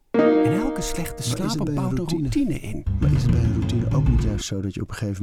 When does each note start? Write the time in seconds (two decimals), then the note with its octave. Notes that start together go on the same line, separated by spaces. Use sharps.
0.14 A#3 D#4
2.86 G2
3.02 D3
3.15 A#2
3.29 E2
3.45 F#2
3.62 A2
3.79 A1
3.91 D3
4.06 A#1
4.18 F4